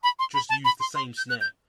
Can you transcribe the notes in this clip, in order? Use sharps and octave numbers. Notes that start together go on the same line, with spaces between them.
B5
C6
B5
A5
B5
C6
C6
G6
F#6
G6